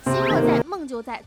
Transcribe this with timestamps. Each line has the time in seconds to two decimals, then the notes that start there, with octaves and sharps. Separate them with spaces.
0.06 C3 C4
0.30 D#3
0.38 A#3